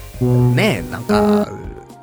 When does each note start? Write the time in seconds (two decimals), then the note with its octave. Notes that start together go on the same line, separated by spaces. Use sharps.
0.21 B2
1.09 G#3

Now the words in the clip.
ねえ、なんか、